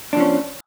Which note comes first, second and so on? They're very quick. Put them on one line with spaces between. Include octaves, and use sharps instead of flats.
D4 F3 C#4